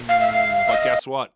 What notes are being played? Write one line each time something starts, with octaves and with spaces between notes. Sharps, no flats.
F5
E5
F5
E5
D#5